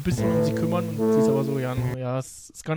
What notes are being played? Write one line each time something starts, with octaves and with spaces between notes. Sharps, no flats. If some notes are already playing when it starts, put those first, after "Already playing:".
B2
A2 A3 E4 B4
A3 E4 A4
B2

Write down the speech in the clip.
ein bisschen um sie kümmern und sie ist aber so, ja, ja, es ist gar